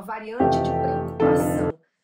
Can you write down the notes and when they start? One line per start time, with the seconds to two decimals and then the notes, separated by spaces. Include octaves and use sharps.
0.40 F2 C3 E3 A3 G4
1.20 F1 F2 D3 A4
1.40 A4